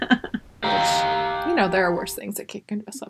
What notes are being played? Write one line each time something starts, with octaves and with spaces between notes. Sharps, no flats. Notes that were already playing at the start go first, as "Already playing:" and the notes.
G4 F5 A#5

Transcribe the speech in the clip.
which you know there are worse things that kid can dress up.